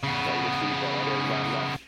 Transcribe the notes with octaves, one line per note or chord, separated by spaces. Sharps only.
C#3 B3